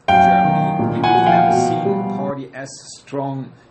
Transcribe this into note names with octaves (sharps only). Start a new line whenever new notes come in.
F#2 F5 G5
D#3
A#2
F#5 G#5
F3
F5 G5
B2
G3